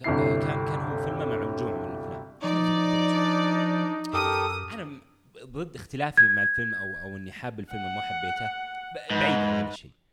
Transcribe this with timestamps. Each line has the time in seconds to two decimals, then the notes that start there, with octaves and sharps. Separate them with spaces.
0.04 G1 D2 C3 E4 C7
2.44 F3 D#4 D5
3.11 D4
4.13 F#2 G4 A4 A#4 D#6
6.17 G#6
7.73 F#5
9.11 G#2 B4